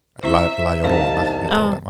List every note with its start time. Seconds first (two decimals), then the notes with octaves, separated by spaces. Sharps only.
0.23 C4 E4 C5 E5
0.84 C2 C4 D#4 C5 F5 A5
1.18 E2